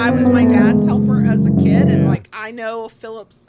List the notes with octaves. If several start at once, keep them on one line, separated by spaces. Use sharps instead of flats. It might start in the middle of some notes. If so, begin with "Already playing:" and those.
Already playing: G2 B3
D#3 C4
G2 B3
D#3 A3
F#2 G#3
C#3 E3
F#2
C#3 E3
F#2
C#3 E3
F#2
C#3 E3